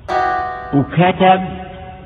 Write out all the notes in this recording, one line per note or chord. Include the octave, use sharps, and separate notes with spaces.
E3 G#3 F#4 G4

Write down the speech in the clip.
وكتب